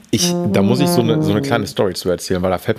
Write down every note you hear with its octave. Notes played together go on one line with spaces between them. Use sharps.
F3
G3
F3
D#3
C#3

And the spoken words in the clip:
Ich, da muss ich so eine, so eine kleine Story zu erzählen, weil da fällt